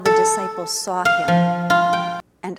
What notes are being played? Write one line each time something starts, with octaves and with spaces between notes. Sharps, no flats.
A4
F5
F3
F4
G5